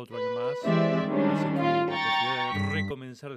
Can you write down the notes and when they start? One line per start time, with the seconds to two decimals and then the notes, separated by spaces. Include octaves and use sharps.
0.12 B4
0.65 E3 G#3 C4 G4 D5 E5
1.07 D#3 G3 G#3 C#4 D4
1.59 F4
1.92 G5 A#5 C#6 A6
2.51 G2 B6